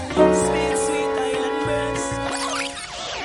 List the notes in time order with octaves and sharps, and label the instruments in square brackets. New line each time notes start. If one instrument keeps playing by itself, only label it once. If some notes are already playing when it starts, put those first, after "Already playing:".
[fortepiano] F#3 D#4 D#5 [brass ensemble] C#4 B4 [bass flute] A4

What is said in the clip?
sweet, sweet island birds.